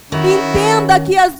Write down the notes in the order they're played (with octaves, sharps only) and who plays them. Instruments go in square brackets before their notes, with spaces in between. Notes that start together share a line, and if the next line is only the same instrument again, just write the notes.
[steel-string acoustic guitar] D#3 [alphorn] C#4 [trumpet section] E4 F#4